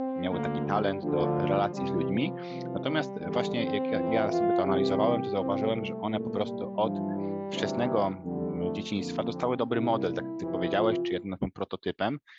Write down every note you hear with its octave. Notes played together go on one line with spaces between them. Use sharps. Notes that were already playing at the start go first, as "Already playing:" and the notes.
Already playing: C4
D2 D3 A#3
G3
D2 D3 F3
C2 C3 E3 G3
F3
C2 C3 E3
G3
E2 D3 G3
C4
F2 E3
F4
C2 C3 E3 G4
C2 A#2 C4
A3
C2 A#2 A3
G3
G2 E3 F3
G3
D2 C3 E3
F2 D3 G3
A3
F2 D3 A#3
C4
C2 A#2 E4
F2 C3 E3
F4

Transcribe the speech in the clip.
miały taki talent do relacji z ludźmi. Natomiast właśnie jak ja, ja sobie to analizowałem, to zauważyłem, że one po prostu od wczesnego mm, dzieciństwa dostały dobry model, tak jak ty powiedziałeś, czy jednym prototypem,